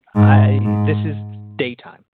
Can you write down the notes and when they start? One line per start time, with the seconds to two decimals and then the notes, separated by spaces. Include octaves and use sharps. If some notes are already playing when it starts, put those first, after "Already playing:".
0.16 G#2
0.65 G#2